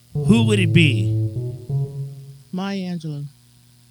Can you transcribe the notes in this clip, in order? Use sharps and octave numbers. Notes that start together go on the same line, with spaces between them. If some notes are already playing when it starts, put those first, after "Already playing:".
D3
C#3
B2
A2
B2
C#3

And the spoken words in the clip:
who would it be? Maya Angelou.